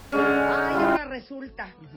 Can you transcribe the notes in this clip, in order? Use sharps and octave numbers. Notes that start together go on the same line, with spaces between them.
D3 G#3 C#4
G3 E4 F4 C6